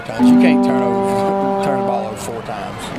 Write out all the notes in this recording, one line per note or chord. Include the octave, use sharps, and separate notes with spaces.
G3 B3